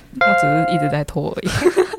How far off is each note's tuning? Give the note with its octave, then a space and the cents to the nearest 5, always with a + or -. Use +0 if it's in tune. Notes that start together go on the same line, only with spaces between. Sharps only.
C5 +0 F5 -5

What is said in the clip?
我只是一直在拖而已。